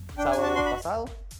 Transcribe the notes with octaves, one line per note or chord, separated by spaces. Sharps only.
D4 G5
G#5
F#4
A5
D4 C6
B5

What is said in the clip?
sábado pasado.